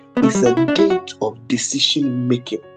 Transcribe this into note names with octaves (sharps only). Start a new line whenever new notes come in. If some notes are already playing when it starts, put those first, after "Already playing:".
B3
A3
G3
F#4
E4
D4
E4
F#4